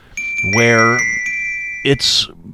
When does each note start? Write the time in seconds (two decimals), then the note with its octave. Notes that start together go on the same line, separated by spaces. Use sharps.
0.17 D7
0.38 D7
0.53 B6
0.58 C7
0.79 B6
0.99 C7
1.26 D7